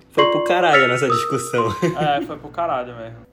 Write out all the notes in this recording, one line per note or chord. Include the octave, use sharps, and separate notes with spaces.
F4 D5 C6 C#6 C7 F#7
E6 F6 A6 B6 C#7 F7
A#4 D#6 E6
C6